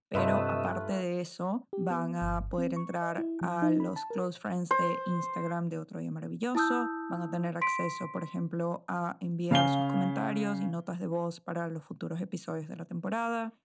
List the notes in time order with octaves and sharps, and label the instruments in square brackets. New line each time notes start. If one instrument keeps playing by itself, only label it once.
[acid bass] G2 [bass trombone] C3 [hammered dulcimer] A3 F4 B4 [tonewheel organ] D#5 E5
[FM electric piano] G4
B3
G1
C4
C#6
D#5
E4
F3
D#4
B5
A5
A#4
[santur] C5
[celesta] E4 A5 D#6 E6 G6
C6 B6 D7
[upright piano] C#3 F5 G#5 G7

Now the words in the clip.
pero aparte de eso van a poder entrar a los close friends de Instagram de Otro Día Maravilloso, van a tener acceso, por ejemplo, a enviar sus comentarios y notas de voz para los futuros episodios de la temporada.